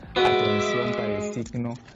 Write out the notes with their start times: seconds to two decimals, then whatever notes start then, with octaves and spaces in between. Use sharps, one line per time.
0.16 G#3 B3 F#4 E5 D6